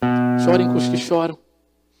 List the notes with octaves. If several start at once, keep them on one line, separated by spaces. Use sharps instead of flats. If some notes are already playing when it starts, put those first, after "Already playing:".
B2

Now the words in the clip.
Chorem com os que choram.